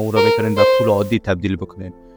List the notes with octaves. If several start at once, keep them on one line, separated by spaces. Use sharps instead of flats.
A#4
C5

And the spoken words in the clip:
او را می‌تونین به پول عادی تبدیل بکنین